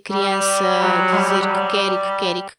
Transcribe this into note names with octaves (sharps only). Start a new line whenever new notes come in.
G3
F#3
G#3
G3
G3
F#3
G3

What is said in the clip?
criança dizer que quer e que quer e que